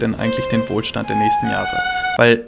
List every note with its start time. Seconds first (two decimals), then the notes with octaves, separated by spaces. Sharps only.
0.21 C5
1.04 G#5
1.47 F#5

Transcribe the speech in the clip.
denn eigentlich den Wohlstand der nächsten Jahre? Weil